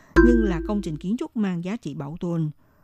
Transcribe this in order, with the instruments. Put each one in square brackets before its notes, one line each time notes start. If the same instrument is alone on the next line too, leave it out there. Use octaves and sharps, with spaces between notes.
[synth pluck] G#1 E4 F4 G6